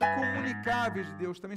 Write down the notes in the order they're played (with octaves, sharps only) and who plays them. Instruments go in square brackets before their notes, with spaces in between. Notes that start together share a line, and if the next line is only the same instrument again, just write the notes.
[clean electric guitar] G2 [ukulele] B4 E5 G#5 B5
[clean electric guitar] G2
A2
G#2
G#2
G2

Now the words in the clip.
comunicáveis de Deus, também